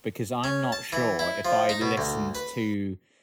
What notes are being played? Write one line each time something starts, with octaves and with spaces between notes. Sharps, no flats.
C#4
A5
E3
E4
F3
D#4
B2
D2
B4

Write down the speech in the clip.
Because I'm not sure if I listened to